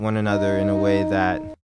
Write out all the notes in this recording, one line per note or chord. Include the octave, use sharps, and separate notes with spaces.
D#4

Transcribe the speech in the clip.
one another in a way that